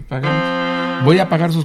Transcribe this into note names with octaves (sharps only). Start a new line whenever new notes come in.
F3 C4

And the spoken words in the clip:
pagando. Voy a pagar sus